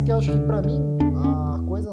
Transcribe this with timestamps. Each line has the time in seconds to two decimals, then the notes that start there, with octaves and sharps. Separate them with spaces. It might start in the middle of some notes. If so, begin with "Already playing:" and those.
Already playing: C#2 C#3
0.28 D3
0.64 D3
1.00 E2 D4
1.24 C#4